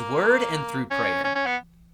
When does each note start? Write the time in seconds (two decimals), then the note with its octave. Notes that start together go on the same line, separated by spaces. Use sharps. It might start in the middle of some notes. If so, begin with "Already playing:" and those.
Already playing: A#3
0.91 C#4
1.24 C#4
1.35 C#4
1.46 B3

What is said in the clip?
Word and through prayer.